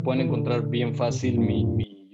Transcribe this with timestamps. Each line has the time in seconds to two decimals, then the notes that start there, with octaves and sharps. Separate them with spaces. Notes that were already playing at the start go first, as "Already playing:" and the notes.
Already playing: A#2 D3 E3
0.17 E3
0.29 A#2 D3
1.10 A2 C3
1.23 G2 A#2
1.37 G2 A#2
1.51 F2 A2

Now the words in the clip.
pueden encontrar bien fácil. Mi, mi